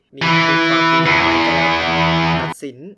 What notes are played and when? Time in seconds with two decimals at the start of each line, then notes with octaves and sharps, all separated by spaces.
0.22 E3
1.06 E2